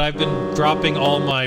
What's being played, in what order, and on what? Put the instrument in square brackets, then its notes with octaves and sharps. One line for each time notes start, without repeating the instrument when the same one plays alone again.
[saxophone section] G2 D#3 F#3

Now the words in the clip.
i've been dropping all my